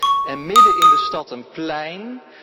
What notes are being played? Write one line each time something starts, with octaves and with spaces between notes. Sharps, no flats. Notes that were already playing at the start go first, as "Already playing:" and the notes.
C#6
D#6
D#6